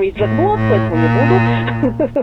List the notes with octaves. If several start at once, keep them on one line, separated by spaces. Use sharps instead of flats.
A2
A2
A#2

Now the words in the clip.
есть Джек Блок, поэтому не буду.